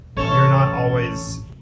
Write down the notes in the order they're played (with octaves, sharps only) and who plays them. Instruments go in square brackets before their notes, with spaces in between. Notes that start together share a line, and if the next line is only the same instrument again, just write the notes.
[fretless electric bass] A1 [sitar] C#4 A4 C#5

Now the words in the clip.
you're not always